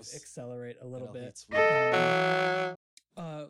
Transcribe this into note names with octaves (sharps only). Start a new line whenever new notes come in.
A4 D#5
E3 F#3